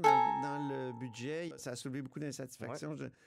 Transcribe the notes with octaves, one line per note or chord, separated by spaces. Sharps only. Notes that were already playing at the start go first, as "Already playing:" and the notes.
A4 G#5 A#5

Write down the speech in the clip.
Dans, le- dans le budget, ça a soulevé beaucoup d'insatisfaction